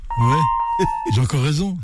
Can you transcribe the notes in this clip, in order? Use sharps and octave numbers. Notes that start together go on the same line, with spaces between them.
A#5
C6
A#5
A#5
A5